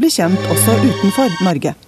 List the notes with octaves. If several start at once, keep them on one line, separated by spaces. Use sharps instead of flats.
G#2 G4 C#5 C#6 A6
A#5 C#6 G6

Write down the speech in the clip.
bli kjent også utenfor Norge.